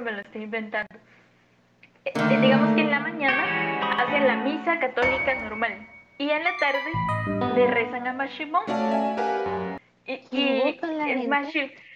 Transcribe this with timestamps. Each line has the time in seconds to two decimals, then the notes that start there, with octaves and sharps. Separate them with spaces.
2.15 D3 D#3 A3 A#3
3.28 G4 C#5
3.44 E3 G3 G#3 C#4 F#4
3.81 G#3 C5 B5 C#6 D#6
4.08 A3 C#4 F#4
5.02 C#7
6.46 D6
6.59 C7
6.74 B5
6.94 A1
7.09 D#5
7.27 G2
7.41 B3
8.67 A3 C#4 F#4 D5 F5 A5
8.91 E5 G#5
9.17 G4 A#4 B4 F5 F#5 G#5
9.46 F#2